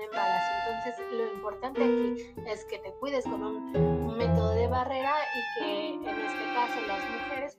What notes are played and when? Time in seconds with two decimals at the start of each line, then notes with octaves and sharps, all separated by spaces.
0.12 F5 A5
0.97 G4
1.74 B3 A#4
2.37 A4
3.25 C4 E4 A#5
3.74 D#2 C3 E3 B3 G#4 C#5
4.20 F2 E3 F3 C5 E5
5.00 G#5 A5
5.60 D4 D#4 F4
6.07 C#4 G4 C5 G5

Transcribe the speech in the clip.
embarazo. Entonces, lo importante aquí es que te cuides con un método de barrera y que en este caso las mujeres